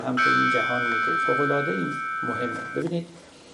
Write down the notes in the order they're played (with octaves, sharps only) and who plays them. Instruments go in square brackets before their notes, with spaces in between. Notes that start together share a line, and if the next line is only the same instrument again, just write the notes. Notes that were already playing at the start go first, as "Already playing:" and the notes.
[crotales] E6 F#6 G6 C#7 D7